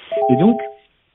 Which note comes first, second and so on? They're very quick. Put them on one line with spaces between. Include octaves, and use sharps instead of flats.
E5 G#4 G5